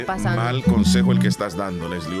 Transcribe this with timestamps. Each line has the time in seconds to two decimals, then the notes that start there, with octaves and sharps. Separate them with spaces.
0.24 B2
0.66 E2 F#3
0.76 G#3
0.86 F#3
1.08 B2